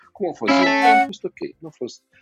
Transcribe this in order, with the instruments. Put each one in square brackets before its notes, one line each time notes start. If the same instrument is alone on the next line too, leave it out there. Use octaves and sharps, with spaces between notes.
[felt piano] C#4 [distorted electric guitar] E4 F5
[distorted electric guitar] E5 A5
[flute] F#5